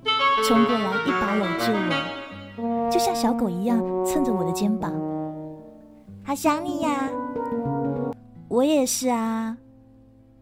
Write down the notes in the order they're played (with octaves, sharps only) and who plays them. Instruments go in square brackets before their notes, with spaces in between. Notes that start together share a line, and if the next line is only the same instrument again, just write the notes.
[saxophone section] A4
C#5
A3
C#3
A3
A#4
F#3
G3
E4
A#2
D#4
C#4
[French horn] A#3
F#3
D#3
[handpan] D4
C#4
B3
B4
A#4
A#3
C#3
C#4
B3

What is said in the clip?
冲过来一把搂住我，就像小狗一样蹭着我的肩膀。好想你呀！我也是啊。